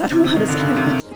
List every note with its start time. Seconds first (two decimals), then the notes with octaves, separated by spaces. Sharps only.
0.12 C3
0.24 C3
0.36 D#3
0.48 D3
0.60 C#3
0.77 C3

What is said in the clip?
I don't know how to say that.